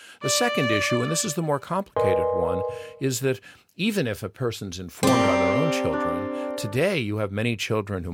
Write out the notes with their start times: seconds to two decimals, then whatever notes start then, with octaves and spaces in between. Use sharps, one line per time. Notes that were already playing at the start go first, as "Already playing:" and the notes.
0.23 D5
1.97 A#4 B4 D5 D#5 G#5 C6
5.03 C4 G4 C5 D5 C6
5.18 A4 A#4
5.92 D4 D5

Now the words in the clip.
The second issue, and this is the more complicated one, is that even if a person's informed on their own children, today you have many children who